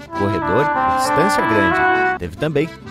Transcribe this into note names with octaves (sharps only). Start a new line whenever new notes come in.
E4
D4
C4
D4
E4
F#4